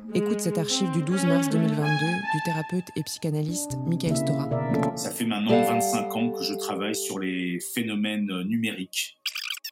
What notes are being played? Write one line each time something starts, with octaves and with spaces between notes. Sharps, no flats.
G#3
C4
C#4
A3
G#5
A5
D4
C3
C#3 A#3 E4 E5
B2 D3 A#4 D5 E5
F3 A3 A#3 C#4 F4 A4
G3 G4 A4 D5 F5 F#5